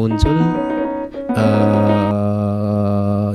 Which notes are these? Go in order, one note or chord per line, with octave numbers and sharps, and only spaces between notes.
D#4
D#4
B3
C#4
D#4
C#4
D#4
C#4
B3
C#4
B3
D#4
C#4
D#4
D#4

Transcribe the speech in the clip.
muncul, uh,